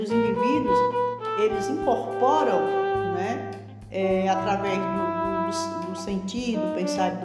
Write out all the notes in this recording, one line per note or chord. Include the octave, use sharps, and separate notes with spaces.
A#4
B4
B4
B4
A4
G4
G4
G4
F#4
E4
E4
D#4
D4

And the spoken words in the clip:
os indivíduos eles incorporam, né, é, através do, do, do, do, sentir, do pensar e